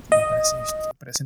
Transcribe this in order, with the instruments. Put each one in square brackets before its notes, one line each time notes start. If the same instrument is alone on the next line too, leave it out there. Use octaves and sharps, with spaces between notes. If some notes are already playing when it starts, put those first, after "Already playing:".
[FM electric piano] D#5